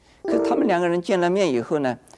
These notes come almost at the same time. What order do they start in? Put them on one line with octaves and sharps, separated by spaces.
G4 E4 D5 A4 A#4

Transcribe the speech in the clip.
可他们两个人见了面以后呢，